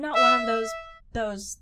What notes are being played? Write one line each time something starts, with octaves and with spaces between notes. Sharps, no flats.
E5